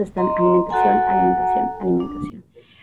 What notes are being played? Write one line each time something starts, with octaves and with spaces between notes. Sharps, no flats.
D#5 A#5 C6
F#4 A4 F#5 G#5 A#5
D4